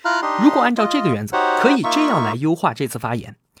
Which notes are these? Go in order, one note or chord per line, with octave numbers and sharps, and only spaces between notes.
E4 F4 F5 A#5 F6 F#6
D4 D#4 G4 D#5 C6
F4 D#5
D#4 F#4 G4 C5 C#5 F#5
A#3 D#4 F4 E5 C#6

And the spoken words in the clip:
如果按照这个原则，可以这样来优化这次发言。